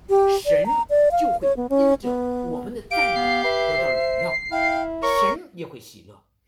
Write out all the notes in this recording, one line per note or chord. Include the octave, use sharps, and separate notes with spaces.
G4
D5
A#5
D5
F5
C#5
B3
C#4
B3
G4 F5 D7
B3 C7
B4 E5
C5
E4 F5 G5
A#4 C#5 C#6